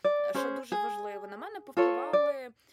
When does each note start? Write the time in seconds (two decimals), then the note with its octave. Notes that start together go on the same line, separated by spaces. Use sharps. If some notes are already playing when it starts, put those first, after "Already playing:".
0.04 D5
0.35 C#4 G#4 C5
0.72 G#4
1.77 F4 A4 C#5
2.13 D5